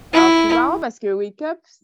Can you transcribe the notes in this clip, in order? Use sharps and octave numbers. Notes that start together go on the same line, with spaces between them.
E4